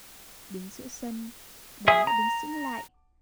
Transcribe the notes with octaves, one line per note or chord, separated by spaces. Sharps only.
G#4 E5 D#6
A#5